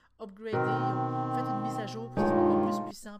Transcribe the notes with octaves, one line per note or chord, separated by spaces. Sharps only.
B2 D#3 C4 A#4
G2 D#3 G#3 A3 D#4 F4 C#5